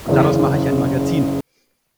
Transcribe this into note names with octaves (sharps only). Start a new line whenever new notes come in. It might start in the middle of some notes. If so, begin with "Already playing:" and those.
F#1 E2 C#3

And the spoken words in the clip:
und daraus mache ich ein Magazin,